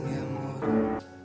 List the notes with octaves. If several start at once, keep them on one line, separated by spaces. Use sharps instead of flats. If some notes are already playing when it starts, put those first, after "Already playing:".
Already playing: D2 C3 D#3
A#1 A2 A3 D4